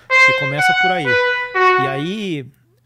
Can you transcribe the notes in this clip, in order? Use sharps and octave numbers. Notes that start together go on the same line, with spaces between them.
C5
F#5
B4
F#4